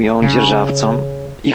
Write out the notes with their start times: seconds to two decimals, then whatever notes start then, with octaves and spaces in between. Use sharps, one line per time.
0.22 C#3